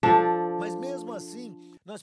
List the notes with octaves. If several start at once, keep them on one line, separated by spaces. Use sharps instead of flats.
F3 D4 A4